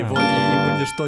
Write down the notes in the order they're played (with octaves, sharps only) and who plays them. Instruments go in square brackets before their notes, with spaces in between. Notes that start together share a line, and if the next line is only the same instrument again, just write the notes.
[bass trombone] G2 [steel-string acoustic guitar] A#3 C#4 F4 [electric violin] A5 [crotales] F6 D7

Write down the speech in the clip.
его, и ему ничто